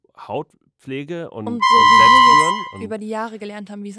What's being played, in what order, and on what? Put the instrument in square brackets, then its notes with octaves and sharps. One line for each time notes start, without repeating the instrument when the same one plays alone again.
[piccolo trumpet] B5 [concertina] C6